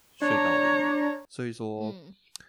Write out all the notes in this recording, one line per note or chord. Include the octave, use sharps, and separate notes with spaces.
D4 C#5 A#5